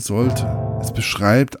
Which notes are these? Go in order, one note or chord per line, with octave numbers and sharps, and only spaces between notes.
D#2 A2 C3 A3